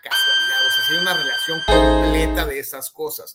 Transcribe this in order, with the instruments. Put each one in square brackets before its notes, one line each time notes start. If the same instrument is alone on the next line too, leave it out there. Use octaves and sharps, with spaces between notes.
[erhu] G6
[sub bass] A1 [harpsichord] A3 D#4 [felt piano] G#4 C5